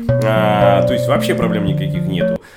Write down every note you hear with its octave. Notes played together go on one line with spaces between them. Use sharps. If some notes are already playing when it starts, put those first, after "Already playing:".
Already playing: A#3
B2 C#5
F#3
B2 C5 D5
B2
A3
F3
D3
F3
A3 C#5